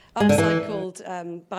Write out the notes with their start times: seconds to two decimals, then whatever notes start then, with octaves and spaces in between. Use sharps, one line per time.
0.20 G#3
0.29 D3
0.38 E3